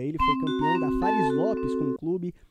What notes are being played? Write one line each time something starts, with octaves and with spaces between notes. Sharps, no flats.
C4 C6
F#4
A#5
C4
A4 A5
F#4
C4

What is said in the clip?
Ele foi campeão da Fares Lopes com o clube